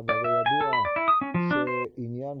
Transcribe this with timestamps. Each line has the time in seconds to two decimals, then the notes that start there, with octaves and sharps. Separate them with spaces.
0.09 D5
0.24 E5
0.46 G#5
0.61 A4
0.73 B5
0.85 D5
0.96 E4
1.08 D#6
1.21 C#4
1.34 F3
1.51 D4
1.67 C5